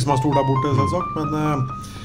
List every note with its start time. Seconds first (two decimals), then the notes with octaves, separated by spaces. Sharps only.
0.10 A5
0.32 A#5
0.56 C6
0.78 C6
1.00 D6
1.24 D#6
1.46 D6
1.70 D#6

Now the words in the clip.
som er stor der borte, selvsagt. Men uh,